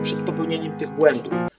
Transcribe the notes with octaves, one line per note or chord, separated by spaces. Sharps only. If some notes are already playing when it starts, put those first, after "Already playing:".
Already playing: G#2 D#3 G#3 B3
A#2 F3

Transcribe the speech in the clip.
przed popełnieniem tych błędów.